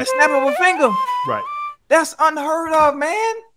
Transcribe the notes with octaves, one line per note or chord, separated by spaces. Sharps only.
C5
D5
F#5
F#5
A5
C6
B5
C6
D6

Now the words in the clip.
the snap of a finger. right. That's unheard of, man.